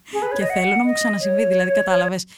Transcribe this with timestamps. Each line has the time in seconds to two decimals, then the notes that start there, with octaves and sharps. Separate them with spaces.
0.13 G#4
0.22 B4
0.32 C#5
0.41 D#5
0.50 F#5
0.85 D#5
1.21 C#5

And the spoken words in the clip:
και θέλω να μου ξανασυμβεί. Δηλαδή κατάλαβες,